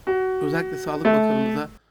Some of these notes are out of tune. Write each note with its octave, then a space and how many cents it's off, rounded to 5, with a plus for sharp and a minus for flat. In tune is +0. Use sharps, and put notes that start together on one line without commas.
F#4 +20
A3 -20